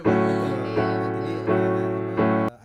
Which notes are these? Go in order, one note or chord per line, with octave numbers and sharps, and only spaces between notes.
A2 F#3 A3 C#4 F#4
A2 F#3 A3 C#4 F#4
A2 F#3 A3 C#4 F#4
A2 F#3 A3 C#4 F#4